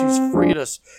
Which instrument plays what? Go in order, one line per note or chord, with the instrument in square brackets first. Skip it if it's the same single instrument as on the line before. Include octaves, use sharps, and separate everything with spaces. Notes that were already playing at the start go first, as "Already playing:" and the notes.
Already playing: [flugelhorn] C4
[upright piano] F3 G#3 D4 F4